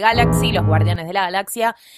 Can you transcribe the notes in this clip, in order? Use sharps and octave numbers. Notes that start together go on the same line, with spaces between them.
A#1 E2
G#2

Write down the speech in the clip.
Galaxy, Los Guardianes de la Galaxia,